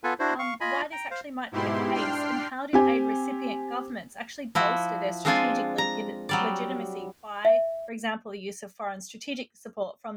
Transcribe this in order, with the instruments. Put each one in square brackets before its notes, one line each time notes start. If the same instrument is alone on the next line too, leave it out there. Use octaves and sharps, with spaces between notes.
[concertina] B3 F4 A4 B4 G#5
D4 E4 F#4 C5
F5 C#6
F4 D#5 G#5 B5
G5 A#5
C5 F5
[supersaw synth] G#2 B2 E4 G4 C6
D4 G5 C6 F6 C7
[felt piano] C4 G4 G#5
[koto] F3 E4 F#4
G#3 C4 D4 F4 C5 G#5
A#5
F#3 G3 D5
[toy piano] E5